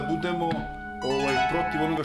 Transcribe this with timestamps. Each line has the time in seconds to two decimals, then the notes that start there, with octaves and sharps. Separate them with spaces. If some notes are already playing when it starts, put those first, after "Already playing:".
Already playing: D2 D3 G#3 F#5
1.02 B5
1.10 A5
1.19 G#5
1.28 F#5
1.36 E5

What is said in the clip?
budemo ovaj protiv onoga